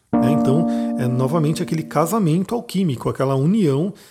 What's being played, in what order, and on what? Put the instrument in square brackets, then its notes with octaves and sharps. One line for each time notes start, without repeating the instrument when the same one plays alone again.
[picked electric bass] A#3 D4